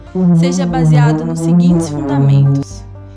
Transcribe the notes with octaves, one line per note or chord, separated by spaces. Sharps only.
F#3
F3
E3
F3
F#3
F3
E3
D#3
D3
D#3
E3
E3
F3
F3
E3
D3
C#3